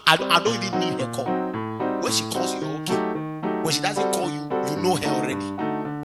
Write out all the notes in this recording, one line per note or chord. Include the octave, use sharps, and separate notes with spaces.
G3 C4
A#2
F#3 C4 D#4 F#4
A#2
F#3 C4 D#4 F#4
A2
G3 C4 D#4 F#4
A2
G3 C4 D#4 F#4
D#3
F#3 A3 D#4 G4
D#3
F#3 A3 D#4 G4
D3
G3 C4 F#4 A4
D3
G3 C4 F#4 A4
G2
D3 A3 D#4 F#4
G2
D3 A3 D#4 F#4
D3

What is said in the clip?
I, I don't even need her call. When she calls you, you're okay. When she doesn't call you, you know her already.